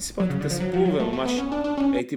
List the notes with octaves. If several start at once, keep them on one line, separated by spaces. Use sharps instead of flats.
F#3
C#3
D3
F3
F#3
F3
F#3
A3
A3
B3
C#4
D4
D4
C#4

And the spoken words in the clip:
סיפרתי את הסיפור וממש הייתי